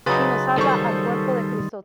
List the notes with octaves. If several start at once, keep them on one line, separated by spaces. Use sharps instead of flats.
C#3 F#3 D#4 B4 C6 D#6 A6
D#3 G3 A4 C5 C#6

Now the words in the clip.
y nos habla al cuerpo de Cristo.